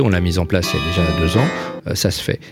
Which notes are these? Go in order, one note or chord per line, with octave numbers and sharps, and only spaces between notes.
G4
F#3 E4 G4 D5 C#6 D#6
C#3 F3 E5 C#7
B2 B3 C4 D#4 A4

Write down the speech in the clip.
On l'a mis en place il y a déjà deux ans, euh, ça se fait.